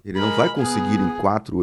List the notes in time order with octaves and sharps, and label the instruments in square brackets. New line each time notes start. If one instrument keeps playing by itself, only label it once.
[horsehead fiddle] G#3 B5 [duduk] A#4
[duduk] B3 [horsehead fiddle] G#4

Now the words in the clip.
Ele não vai conseguir em 4